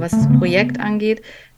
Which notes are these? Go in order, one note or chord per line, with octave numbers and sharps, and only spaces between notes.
A3
C#3
B3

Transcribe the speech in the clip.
was das Projekt angeht